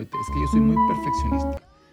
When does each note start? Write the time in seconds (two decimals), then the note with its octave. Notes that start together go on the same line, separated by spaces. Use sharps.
0.13 C6
0.28 C#2
0.53 A3
0.76 B5
0.98 E4
1.18 D2
1.31 C#4